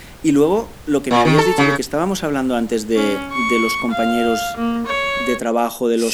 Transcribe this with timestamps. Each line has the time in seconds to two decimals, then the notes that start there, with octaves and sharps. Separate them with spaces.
1.11 A#2
1.25 D#3
1.38 A4
1.58 C#3
2.96 C#4
3.32 C#6
3.92 F5
4.57 A#3
4.86 C#5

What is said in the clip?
Y luego lo que me habías dicho, lo que estábamos hablando antes de, de los compañeros de trabajo, de los...